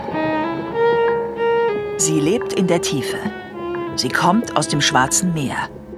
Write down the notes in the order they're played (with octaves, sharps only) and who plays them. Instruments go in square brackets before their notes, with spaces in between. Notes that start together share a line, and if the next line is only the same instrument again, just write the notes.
[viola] D#4
E4
A#4
A#4
G#4
G4
G4
F#4
F4
E4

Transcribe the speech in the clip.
Sie lebt in der Tiefe. Sie kommt aus dem Schwarzen Meer.